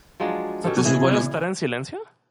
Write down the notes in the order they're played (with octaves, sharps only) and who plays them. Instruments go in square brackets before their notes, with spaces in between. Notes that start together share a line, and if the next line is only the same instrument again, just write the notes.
[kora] F3 F#3 G#3 D4
B2 C#4 G4 A4
E3 G#4